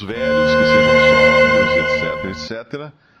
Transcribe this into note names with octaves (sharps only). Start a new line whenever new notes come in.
D#2 C5 C6 F#6